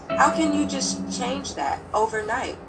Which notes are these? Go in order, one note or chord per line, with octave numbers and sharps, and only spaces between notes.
F#2 G3 C#4 E4 E5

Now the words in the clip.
How can you just change that overnight?